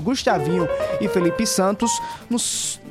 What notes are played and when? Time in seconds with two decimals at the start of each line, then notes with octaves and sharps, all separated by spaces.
0.28 F#4
0.39 A4
0.49 A#4
0.59 C5
0.69 C#5
0.80 D#5
0.90 C#5
1.05 A#4
1.21 C5
1.82 A#5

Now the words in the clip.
Gustavinho e Felipe Santos. Nos,